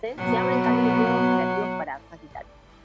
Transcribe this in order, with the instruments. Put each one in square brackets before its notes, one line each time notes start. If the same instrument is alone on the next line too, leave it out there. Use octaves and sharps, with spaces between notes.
[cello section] B2 B3 [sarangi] F#3